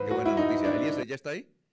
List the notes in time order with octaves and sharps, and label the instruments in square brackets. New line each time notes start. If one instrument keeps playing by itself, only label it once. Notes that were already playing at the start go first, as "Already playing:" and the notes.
Already playing: [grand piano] G#2 E3 B4 C5
F#4
E4
D#4
D4